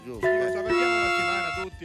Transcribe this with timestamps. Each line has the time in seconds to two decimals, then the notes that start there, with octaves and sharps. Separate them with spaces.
0.23 F#4 E5 A6
0.70 F4 F5 C#6 E6